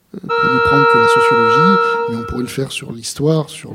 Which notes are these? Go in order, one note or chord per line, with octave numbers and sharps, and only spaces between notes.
A#4 E6